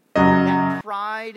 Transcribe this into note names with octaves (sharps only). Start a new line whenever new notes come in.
F#2 C#3 F#3 D#5